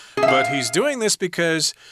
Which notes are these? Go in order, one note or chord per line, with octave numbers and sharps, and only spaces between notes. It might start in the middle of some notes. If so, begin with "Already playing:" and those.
G#4
E5
F5